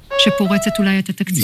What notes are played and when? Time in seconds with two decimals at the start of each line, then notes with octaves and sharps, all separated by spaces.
0.11 C#5
0.46 E5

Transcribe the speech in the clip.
שפורצת אולי את התקציב?